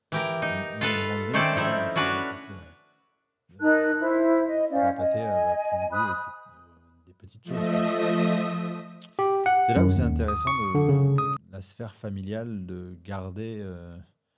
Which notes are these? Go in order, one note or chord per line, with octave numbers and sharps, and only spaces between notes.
E3 G4 A#4
D#4
F4 A4 B4
D#3 A3 C4 C#4 A4 D5
F3 D#4 E4
C#4 D4 F#4 B4 C#5
D#4 A#4 A5 F#6
E4 C5
D#5
C#4 C5 D5 F5
D#5 G#5
C5 B5 D#6 F#6
F3 A3 D#5 E5 D#6
G4
F#5
F#2
D#2
D#6
C#6
D3
C#3
D#6